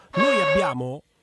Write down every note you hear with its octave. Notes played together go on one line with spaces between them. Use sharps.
C#5